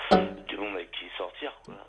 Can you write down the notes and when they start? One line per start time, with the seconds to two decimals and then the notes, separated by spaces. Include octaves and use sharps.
0.11 G2 F#3 E4 A4 F#5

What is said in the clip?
du monde avec qui sortir quoi.